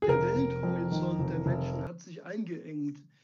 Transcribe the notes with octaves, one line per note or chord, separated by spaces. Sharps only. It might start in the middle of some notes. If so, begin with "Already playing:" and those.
G#4
F1 A#4
F1
F2
D#3
F1
F1